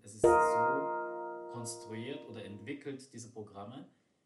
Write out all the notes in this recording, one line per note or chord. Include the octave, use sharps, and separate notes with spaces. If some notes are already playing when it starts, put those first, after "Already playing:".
F4 A#4 D#5